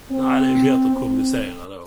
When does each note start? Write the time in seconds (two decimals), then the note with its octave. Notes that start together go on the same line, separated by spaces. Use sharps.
0.12 C4
0.95 C4